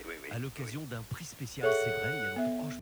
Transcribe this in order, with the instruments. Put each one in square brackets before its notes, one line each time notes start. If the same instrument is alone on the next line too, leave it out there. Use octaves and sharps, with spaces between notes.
[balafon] G#4 E5 C#6 [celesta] A4 C#5 [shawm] F#5
[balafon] B3 E5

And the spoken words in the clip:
oui, oui. à l'occasion d'un prix spécial, c'est vrai, il y a longtemps. Oh, je